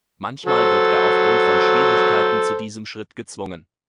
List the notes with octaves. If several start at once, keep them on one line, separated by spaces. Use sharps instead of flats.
F#3 A4 C5